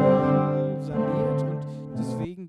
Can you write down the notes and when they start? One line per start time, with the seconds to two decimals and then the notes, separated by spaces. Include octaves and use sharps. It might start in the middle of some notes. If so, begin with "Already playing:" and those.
Already playing: D3 G3 C4
0.92 D3 A3 C4
1.91 B2 A3 C4